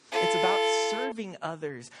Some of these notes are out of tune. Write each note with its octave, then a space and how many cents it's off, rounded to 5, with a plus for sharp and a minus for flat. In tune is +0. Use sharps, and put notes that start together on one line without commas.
F4 -30 A4 +0